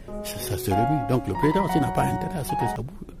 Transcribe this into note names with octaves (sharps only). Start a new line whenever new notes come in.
G#3
B2
C#4 F5 G#5
C#4
F3 A#5
B5
A#5
B5
F#2 F#5 A#5
F#2 F#5 A#5
F#2
G#5
G#3 F#5 A#5